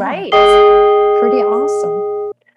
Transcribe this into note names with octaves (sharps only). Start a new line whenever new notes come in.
G#4 D#5 G5 D#6 C7 G7